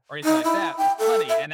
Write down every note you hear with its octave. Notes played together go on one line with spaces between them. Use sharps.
D#4
E4
G5
A4
E5